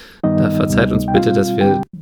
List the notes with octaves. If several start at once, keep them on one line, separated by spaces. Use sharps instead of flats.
G2 D#3 G3 B3 D#4 D#5
D2 C3 G3 B3
G5
B2 G3 C4 F4 F5
D3 G3 C4 G4 G5